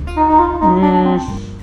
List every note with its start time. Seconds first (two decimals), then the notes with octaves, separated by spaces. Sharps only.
0.17 D#4
0.29 D#4
0.39 F4
0.61 D#4
0.82 D4
1.05 C4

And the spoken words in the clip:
Mm,